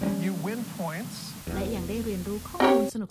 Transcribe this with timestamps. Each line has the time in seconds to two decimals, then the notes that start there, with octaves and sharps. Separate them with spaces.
0.01 G3 C4 C#4
1.47 F1 E2
2.60 C4 G4 C#5